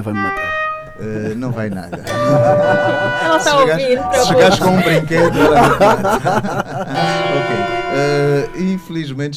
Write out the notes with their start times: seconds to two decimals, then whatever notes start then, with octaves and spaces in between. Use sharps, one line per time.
0.14 G4
0.37 D#5
2.07 E3 D5
2.63 B4
3.97 E2 F#5 A#5 D6
4.33 D#3
4.64 F5 F6 C7
5.12 B1 G#4 G#5
5.66 A3
6.95 E3 F4 F#4 D5 F5 G5